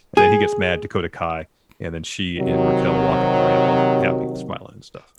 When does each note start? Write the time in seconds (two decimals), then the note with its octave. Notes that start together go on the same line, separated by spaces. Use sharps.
0.17 G#4
2.38 C3 D#3 F#3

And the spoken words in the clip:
And then he gets mad, Dakota Kai. And then she and Raquel walk up the ramp all happy, smiling and stuff.